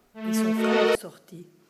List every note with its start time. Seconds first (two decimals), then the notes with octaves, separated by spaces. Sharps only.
0.13 A3
0.54 F#4 A4 A#4 D#5 F#5